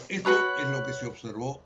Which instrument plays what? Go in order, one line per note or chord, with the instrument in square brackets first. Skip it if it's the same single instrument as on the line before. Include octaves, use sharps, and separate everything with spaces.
[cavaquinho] F#4 G#4 B4 C#5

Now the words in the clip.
esto es lo que se observó